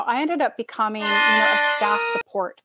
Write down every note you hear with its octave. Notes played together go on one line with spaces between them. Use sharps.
D4 D#5 C6
A#4 D#6